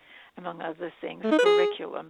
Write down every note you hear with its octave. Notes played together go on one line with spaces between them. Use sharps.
A3
D#4
B4
G#4